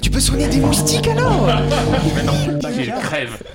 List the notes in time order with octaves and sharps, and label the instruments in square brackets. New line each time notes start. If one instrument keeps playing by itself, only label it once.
[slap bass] G1
F#2
D#3
G1
D3
G1
F#2
G1 D3
D3
D3